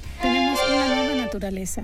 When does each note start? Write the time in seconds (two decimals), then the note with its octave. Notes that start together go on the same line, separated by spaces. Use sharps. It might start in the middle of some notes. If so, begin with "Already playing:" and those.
0.20 F4 F5 G#5
0.55 C5 D5 G5 F6
0.87 A4 D5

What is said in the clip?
Tenemos una nueva naturaleza.